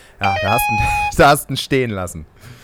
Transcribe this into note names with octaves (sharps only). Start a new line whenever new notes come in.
G5
D#5
G#5